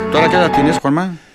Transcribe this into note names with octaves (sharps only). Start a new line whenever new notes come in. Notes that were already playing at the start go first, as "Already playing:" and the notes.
Already playing: F#2 A3
B2 A5
G#5
C2 G#5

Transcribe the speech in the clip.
¿Tú ahora qué edad tienes, Juanma?